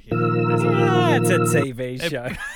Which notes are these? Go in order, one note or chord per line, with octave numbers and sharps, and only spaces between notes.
A#2 D#3 F3 F4 A#4 E6